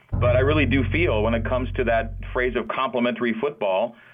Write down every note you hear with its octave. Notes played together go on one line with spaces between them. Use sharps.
F#1 F#2 A#2 C#3